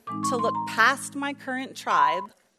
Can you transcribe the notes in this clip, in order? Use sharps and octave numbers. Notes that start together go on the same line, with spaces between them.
A2 E3 G#3 C4 D#4 D6
C#6
C6
A#5
C6
B5